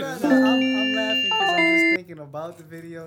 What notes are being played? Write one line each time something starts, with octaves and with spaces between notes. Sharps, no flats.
D4
C4 A6
F7
D7
F7
A6
F7
F7
A4
G4 A6
F4
E4 C7
C7